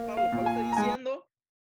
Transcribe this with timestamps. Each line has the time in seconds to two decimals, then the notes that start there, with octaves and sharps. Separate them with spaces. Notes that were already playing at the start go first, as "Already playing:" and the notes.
Already playing: A#3
0.17 F5
0.32 A#2
0.46 G#5
0.72 A#5
0.77 G#3 G#5